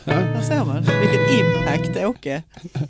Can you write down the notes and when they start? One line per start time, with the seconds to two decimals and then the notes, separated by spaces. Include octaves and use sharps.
0.11 A#2 D3 D#4 A4
0.88 E3 G#3 B4 C#5
1.54 B1 E3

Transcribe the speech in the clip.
Ja, Där ser man vilket impact Åke